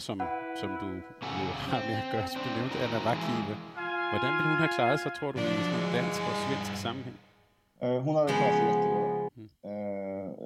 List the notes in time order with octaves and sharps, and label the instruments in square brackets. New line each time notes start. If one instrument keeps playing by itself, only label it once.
[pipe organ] E4 B4 [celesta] F#5
[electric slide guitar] C#3 C#4 G4 A4 F#5
C4
C4 D4
C4 D#4 E4 F#4 A#4
E3 G#3
[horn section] F4 F5 G#5
[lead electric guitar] F3 F#3 [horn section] D4
[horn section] E3 G#3
[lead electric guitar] G2 G#4
[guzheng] C#3 F3 G#3 B3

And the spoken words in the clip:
som, som du jo har med att göra, som du nämnde, Anna Vakive. Hvordan ville hon ha klarat sig, tror du, i en dansk och svensk sammanhang? Eh, hon hade klarat sig jättebra den. Mm.